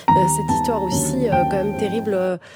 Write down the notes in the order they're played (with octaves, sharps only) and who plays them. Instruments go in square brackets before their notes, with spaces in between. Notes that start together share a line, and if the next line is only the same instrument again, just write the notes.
[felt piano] D#2 D#3 G3 B3 [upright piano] A#5
[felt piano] D#2 D#3 G3 B3 [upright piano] A5
[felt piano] D#2 D3 F#3 A#3 C#4
[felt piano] D#2 D3 F#3 A#3 C#4 [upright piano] G5
[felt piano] G#2 F3 G#3 C4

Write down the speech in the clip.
cette histoire aussi quand même terrible